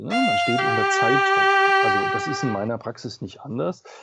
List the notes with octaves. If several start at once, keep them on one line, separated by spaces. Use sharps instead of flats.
F5
G4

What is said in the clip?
Ne? Man steht unter Zeitdruck. Also das ist in meiner Praxis nicht anders.